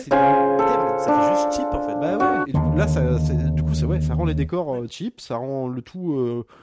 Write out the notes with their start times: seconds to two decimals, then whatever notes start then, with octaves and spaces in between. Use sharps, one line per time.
0.11 C#3 F4 C5 G#5
0.59 A4
1.08 D4
2.20 F#4
2.54 D#2 D3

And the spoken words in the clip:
c'est terne. Ça fait juste cheap en fait. Bah du ouais. Et du coup, là, ça, du coup, ça, ouais, ça rend les décors euh, cheap, ça rend le tout euh,